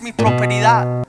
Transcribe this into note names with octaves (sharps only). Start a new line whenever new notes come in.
A#2
B2